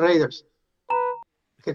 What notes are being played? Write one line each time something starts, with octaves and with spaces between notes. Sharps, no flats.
B4 A#5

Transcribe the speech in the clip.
Raiders. Que